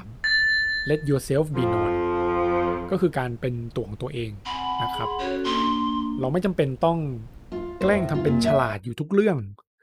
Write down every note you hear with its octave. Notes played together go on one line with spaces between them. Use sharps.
A6
F2 F3
C4 F#5 G#5 B5
G#4 F#5 C6
C#4 F#4 A4 C#5
A#3 D4 C6
F4
C5
A2
F4
A#2
E5